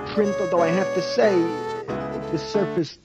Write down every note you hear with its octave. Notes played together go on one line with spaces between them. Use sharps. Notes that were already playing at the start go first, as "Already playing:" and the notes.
Already playing: C#2 B2 G#3 D4 G#4
D5
C#5
B2 G#3 B3 D4 C#5
B2 G#3 B3 A4
C#2 C#3 G#3 B3 E4 F#4
G#4
A4
A4
D3 A3